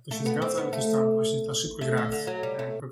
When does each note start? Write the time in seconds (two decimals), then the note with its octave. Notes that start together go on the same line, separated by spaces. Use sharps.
0.11 A3
0.26 B3
0.42 C4
0.57 B3
0.73 A3
1.81 A3
1.97 D3
2.12 D3
2.27 F#3
2.43 G3
2.59 A3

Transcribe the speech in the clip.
To się zgadza i też ta, właśnie ta szybkość reakcji. Jak